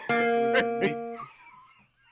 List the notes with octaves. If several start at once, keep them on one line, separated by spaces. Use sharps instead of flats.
A#3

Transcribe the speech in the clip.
front towards the enemy.